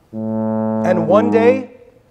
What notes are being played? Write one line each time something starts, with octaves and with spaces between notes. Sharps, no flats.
A2
G#2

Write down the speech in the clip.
And one day,